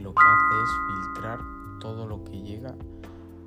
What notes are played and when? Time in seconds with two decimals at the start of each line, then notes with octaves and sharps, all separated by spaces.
0.17 C6 D#6 F6 B6